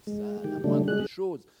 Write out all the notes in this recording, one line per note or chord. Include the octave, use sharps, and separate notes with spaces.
G#3
D#3 G4
C#3 F#3 G3 A3 D4
G#3 G#4 F#6